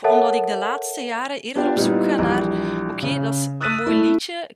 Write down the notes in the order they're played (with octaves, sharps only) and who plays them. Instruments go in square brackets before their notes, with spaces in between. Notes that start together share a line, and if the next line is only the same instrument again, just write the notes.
[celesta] A4 A#4 C#5 E5 F#5 A5
[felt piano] B3 D4 F4 G4 D5 G5
A#2 G3 A#3 B3 D#4 E4
A#1 E3 G3 A#5
C#3
D#6 E6 F#6 A6 B6 D#7
A3 E4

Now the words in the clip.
Omdat ik de laatste jaren eerder op zoek ga naar... Oké, dat is een mooi liedje.